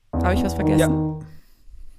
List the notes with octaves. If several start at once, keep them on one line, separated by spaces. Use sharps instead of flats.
E2
E2
D#3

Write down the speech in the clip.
Habe ich was vergessen? Ja.